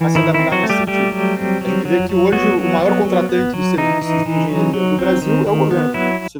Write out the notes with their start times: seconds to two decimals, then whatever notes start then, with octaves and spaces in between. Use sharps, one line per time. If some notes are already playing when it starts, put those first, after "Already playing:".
Already playing: E3
0.15 D#3 E4
0.34 C4 E4
0.52 F#3 F#4
0.63 A3
0.70 G3 G4
0.87 G3 A3 G4
1.12 F#3
1.37 C4
1.61 F#3
1.85 F#3
2.09 F#3
2.32 F#3 B3 F#4
2.58 F#3
2.81 B3
3.05 F#3
3.29 B3
3.54 F#3
3.78 E3 D#4
4.02 E3
4.26 E3
4.49 F#3
4.74 F#3
4.99 C4
5.22 D#3
5.46 D#3
5.71 B3
5.94 F#3 E4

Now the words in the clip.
a se adaptar nesse sentido. A gente vê que hoje o maior contratante de serviços de engenharia do Brasil é o governo, né? Você